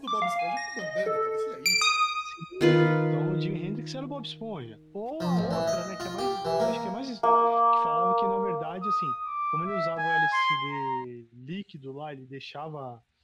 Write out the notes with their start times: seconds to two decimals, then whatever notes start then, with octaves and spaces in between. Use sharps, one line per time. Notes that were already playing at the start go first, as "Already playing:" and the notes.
0.07 D6
0.22 F5
0.39 G#5
0.57 A#6
0.79 D#5
1.06 A4
1.66 D7
1.81 D#6
2.61 D#3 F4 B4
5.20 F3
5.37 A1
5.51 E3
5.67 D#5
6.00 F4
6.19 G4
6.45 E3
6.60 A#3
7.23 A#3
8.82 D#6
9.25 D6
9.65 E5
9.98 G#5
10.33 C6
10.71 A#5